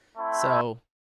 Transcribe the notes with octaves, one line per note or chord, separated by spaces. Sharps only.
A3 C4 E4